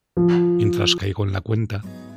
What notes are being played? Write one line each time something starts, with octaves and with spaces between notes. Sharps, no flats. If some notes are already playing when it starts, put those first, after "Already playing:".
F3